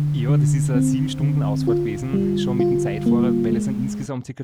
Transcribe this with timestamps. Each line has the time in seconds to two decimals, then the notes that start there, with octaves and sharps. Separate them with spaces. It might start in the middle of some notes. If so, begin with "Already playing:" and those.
Already playing: D3
0.29 D3
0.75 C4
1.21 D3
1.67 F4
2.14 G3
2.60 F4
3.06 A#3
3.52 G#3